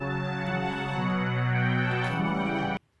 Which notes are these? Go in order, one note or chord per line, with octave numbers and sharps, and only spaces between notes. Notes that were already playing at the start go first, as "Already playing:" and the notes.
Already playing: C#3 F#3 A5
F#5
B2 F#3
G5
A5
C#3 E3 G3 F#5
G5